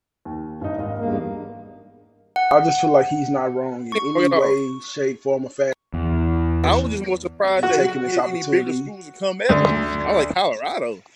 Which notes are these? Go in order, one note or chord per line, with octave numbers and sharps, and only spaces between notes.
D#2
G2 D#4
G#1 D#5 F5
E2 G2 A#3
F#5
C#6
E2
F#4
D2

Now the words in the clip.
I just feel like he's not wrong in any wrong at all. way, shape, form, or fashion I was just more surprised that he taking didn't this get any bigger schools to come at him. I was like Colorado.